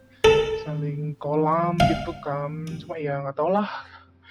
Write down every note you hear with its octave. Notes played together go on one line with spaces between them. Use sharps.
A4
F5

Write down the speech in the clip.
saling kolam gitu kan. Cuma ya nggak tau lah